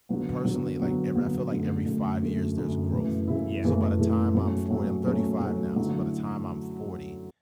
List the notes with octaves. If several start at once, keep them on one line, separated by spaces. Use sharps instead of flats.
D3 F#3 B3
D3 F#3 B3
D3 F#3 B3
D3 F#3 B3
F#2 D3 A3
F#2 D3 A3
F#2 D3 A3
F#2 D3 A3
F#2 C#3 E3 A3 E4
F#2 C#3 E3 A3 E4
F#2 C#3 E3 A3 E4
F#2 C#3 E3 A3 E4
F#3 A3 C#4
F#3 A3 C#4
F#3 A3 C#4
F#3 A3 C#4
D3 F#3 A3 E4